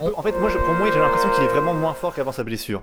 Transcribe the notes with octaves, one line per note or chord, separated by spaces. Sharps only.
A#2 C5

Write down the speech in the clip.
en fait, moi, pour moi, j'ai l'impression qu'il est vraiment moins fort qu'avant sa blessure.